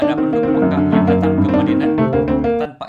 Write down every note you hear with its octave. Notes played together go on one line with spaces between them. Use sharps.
D#3 D4
D#3 C4
D#3 A#3
D#3 C4
A#3
F#2
D3
F#2 A3
F#2 A#3
D#3 A#3
G2
C4
D#3 D4
D#3 C4
D#3 A#3
C3 A3
D2 A#3
D2 C4
A#3